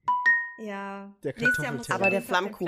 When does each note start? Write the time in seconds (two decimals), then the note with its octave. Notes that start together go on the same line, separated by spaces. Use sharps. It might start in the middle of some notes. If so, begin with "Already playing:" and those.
0.08 B5
0.26 A#6
1.45 F#6
2.04 E7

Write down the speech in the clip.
ja, Der nächstes Jahr muss ich. Aber der Flammkuchen.